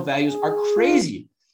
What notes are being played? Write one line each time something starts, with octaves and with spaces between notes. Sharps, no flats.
G#4
F4